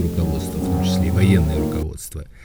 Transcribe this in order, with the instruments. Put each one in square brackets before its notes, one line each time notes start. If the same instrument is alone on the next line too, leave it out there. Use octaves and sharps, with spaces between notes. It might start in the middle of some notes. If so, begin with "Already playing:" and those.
Already playing: [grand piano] F1 F2 C3
[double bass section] F#2
[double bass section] F#2 [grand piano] C#3 F#3 C4
[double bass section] A2
[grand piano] D#3 A#3 F4 A#4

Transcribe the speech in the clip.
руководство, в том числе и военное руководство,